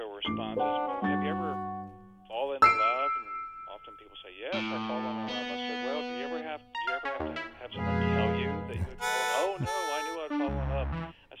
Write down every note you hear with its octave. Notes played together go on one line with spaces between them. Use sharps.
A1 D6 C7
D4 C5 F#5
C#4
G2 F#4 A6
E6 C7 D7
A2
B3
A#5
F5
C#4
D#2
E4
F2 G#2 B2 G#4 B4 F5
A4 B4 F#5
A4
D4
C#2
C#2
E3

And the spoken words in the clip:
respond is, "Well, have you ever fallen in love?" And often people say, "Yes, I've fallen in love." I said, "Well, do you ever have did you ever have to have someone tell you that you had fallen?" oh no, I knew I'd fallen in love. I